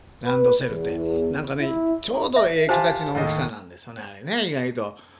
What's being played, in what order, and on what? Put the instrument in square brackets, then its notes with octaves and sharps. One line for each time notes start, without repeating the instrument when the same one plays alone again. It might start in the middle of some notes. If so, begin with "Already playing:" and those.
[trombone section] B4
E2
E4
[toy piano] E5
[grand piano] F4 G4 A5 [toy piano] C5 G#5 C6
[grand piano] D#2 A2 D#5